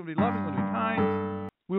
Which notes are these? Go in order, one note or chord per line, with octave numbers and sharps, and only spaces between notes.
G2
G2
G2 A4